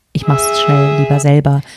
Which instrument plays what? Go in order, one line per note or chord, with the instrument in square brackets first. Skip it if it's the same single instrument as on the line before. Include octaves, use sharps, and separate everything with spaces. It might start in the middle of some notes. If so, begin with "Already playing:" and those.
[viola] G#4 E5